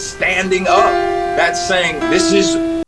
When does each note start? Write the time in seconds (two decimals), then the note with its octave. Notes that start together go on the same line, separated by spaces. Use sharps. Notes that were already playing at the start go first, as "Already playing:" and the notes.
Already playing: G4
0.68 F4
0.77 G4
0.87 F4
2.01 E4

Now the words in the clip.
standing up. That's saying this is